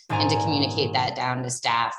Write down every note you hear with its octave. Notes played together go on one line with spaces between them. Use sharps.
D#1 G#2 D5 G#5 A#5